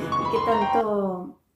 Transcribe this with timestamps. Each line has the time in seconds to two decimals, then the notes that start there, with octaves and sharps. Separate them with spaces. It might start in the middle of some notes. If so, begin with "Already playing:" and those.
Already playing: F#2 C#3 E3 G#3 B3
0.12 C#6
0.25 B5
0.36 C6
0.52 A#5
0.61 G5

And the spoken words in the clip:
y que tanto